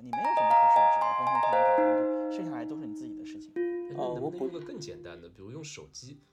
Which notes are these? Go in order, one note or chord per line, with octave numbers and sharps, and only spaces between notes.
G#5
A#5
D#5 G#5
F5 A#5
D#5 G#5
G#5 C6
G#5
A#5
D#5 G#5
C5 F5
D#4
F4